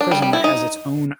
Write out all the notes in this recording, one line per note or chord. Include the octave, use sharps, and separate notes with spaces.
D4
G3
G3
E4
D#4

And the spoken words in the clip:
prison that has its own